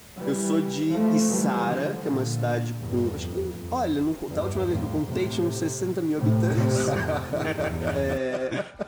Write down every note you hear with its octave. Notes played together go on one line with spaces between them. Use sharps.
E3 G3
F3 A3
E3 G3
D3 F3
A#2 D3
E2 G2
F2
F2
E2 G2
F2 A2
A2 C3
A2 C3
A2 C3
F2 A2
E2 G2
E2 G2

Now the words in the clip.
Eu sou de Içara, que é uma cidade com. Acho que. Olha, não- da última vez que eu contei tinha uns 60 mil habitantes. É,